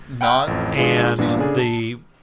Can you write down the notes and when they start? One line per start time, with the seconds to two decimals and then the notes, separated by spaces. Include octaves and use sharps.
0.21 F#5 G5 B5 F6 F#6
0.47 A1 F2
0.78 G#3 D4 F4 G#4
1.18 A#1 G2 A#2 A#3 B3 D4
1.39 C#3 D4 G#4 A4
1.59 A5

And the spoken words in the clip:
it's not 2015. And the